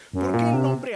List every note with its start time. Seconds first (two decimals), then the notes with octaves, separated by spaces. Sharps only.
0.13 F#2
0.34 A#2
0.53 C3